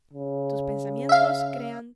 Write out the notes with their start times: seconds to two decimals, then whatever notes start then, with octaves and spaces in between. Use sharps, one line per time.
0.13 C#3
1.09 E5 F5